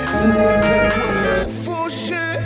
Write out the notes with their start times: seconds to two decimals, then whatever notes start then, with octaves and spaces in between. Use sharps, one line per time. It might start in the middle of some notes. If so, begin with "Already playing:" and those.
Already playing: G#4
0.13 G#3
0.22 A3
0.30 G#3
0.62 A#4
0.76 A#4
0.85 G#4
0.93 A4
1.09 G3 G#4
1.23 F#3 G4